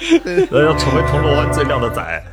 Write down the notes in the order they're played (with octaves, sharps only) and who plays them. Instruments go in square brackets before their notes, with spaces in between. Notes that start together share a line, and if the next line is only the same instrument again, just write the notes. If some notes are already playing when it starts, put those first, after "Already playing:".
[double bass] D2 B2 [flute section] D4 E5 C6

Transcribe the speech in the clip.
要成为铜锣湾最靓的仔，